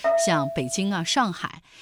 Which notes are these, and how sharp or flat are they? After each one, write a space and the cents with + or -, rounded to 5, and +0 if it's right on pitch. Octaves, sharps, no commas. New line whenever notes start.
E5 +15